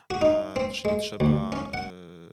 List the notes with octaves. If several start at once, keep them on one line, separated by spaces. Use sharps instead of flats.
F#4
D#4
C4
G#3
D2
C#4
F#5